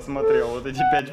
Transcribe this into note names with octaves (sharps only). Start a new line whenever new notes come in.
A4
F#5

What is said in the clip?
смотрел вот эти пять